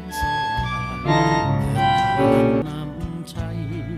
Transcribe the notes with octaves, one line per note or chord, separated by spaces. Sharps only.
A5 G#6
D6
D3 E3 D#4 F4 A5 A#6
G#2 C#3
F4 G5 B5
A#2 D3 C#4 G4